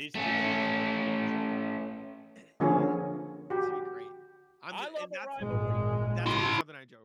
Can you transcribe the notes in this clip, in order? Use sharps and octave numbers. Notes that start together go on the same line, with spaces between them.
A3 C#4
D3 F3 A#3 C#4 G#4 C#5
F#4 G4
G#1 A#2 G#3
C#3 E4 C6